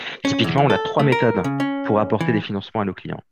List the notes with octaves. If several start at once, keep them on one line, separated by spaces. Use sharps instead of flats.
C#4
E2
E3
A4
A3
A#4
C#3
C#4
E3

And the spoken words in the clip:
Typiquement, on a trois méthodes pour apporter des financements à nos clients.